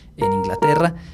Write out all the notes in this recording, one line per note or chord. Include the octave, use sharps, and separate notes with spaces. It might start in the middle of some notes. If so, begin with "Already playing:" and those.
A#4
A#4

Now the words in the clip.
...en Inglaterra